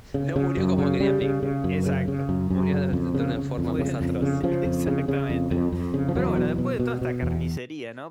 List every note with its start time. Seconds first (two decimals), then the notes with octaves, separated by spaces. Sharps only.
0.14 C#3
0.36 C#3
0.57 F#2
0.78 C#3
1.00 C#3 G3
1.22 C#3
1.43 C#3
1.64 F#2
1.86 C#3
2.08 C#3
2.29 F#2
2.50 F#2
2.72 C#3
2.93 F2
3.14 C#3
3.36 C#3
3.58 F2
3.79 C#3
4.01 F2
4.22 C#3
4.43 C#3 F3
4.65 F2
4.87 C#3
5.08 C#3
5.30 F2
5.51 F2
5.72 F2
5.94 C#3
6.08 F3
6.15 E2 F#3
6.37 B2
6.58 B2
6.79 B2
7.01 B2
7.22 E2